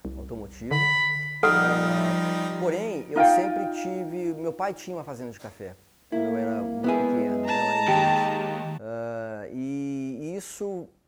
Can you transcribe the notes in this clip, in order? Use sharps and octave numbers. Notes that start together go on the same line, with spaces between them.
C2
D3 B5
F3 G3 D#4 A4 F#5 F6
D#4 F4 F5 G5
A#3 E4
G#3 B3 E4 G#4
A5 A#5
D#2 D#3 G4